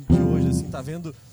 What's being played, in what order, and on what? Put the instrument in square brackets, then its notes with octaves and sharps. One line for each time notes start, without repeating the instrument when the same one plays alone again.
[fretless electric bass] E2 C3 F3 G3